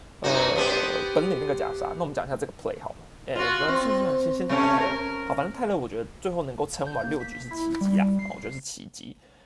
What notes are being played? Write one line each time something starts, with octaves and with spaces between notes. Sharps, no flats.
F#2 D#4 F#4
B3 C4 G4
F4 F#4
C4
C3 A3 C#4
A#4
G6
A#3
B6
E4
G3
C7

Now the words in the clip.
呃本垒那个假杀。那我们讲一下这个 play 好了，诶，不要算算，先先讲完泰勒。好，反正泰勒我觉得最后能够撑完六局是奇迹啊，我觉得是奇迹。